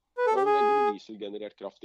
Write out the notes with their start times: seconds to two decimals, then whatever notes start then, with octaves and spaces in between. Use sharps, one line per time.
0.18 B4
0.27 A4
0.36 G4
0.46 G#4